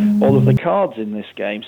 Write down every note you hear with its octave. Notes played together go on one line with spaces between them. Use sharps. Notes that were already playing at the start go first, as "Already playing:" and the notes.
Already playing: G#3
C3